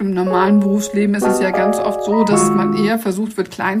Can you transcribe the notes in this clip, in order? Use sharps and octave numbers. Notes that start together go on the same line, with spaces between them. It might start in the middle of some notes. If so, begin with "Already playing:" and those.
G#4 C#5
B3 F#4 G4 D#5 A5 F6
F#4 G#4 D5 D#5 F5 G#5
D#5 A#5 B5
D#3 G#3 F4 F#4 C#6 E6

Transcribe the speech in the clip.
Im normalen Berufsleben ist es ja ganz oft so, dass man eher versucht wird, klein